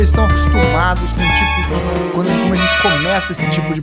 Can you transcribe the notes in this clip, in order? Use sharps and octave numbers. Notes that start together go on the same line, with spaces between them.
D5
B4 F#5
G#5 A5 C#6
D#3 F3 F#3
G3 A#3 C#4 E4 G4
D5 E5 C#6 D#6 F#6 A#6
D#3 F3 C#7